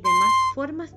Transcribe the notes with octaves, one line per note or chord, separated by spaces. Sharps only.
C6